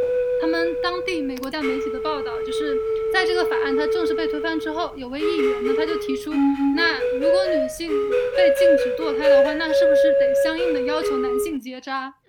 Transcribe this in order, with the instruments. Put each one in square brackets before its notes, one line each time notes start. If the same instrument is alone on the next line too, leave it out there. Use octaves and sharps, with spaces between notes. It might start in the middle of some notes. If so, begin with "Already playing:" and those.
Already playing: [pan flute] B4
A4
G#4
A4
G#4
A4
G#4
C#4
C#4
A4
B4
C#5
D#5
G#4
B4
C#5
C#5
B4
A4
C#5
D#5
C#5
B4
G#4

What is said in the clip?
他们当地美国在媒体的报道，就是在这个法案它正式被推翻之后，有位议员呢，他就提出，那如果女性。被禁止堕胎的话，那是不是得相应的要求男性结扎？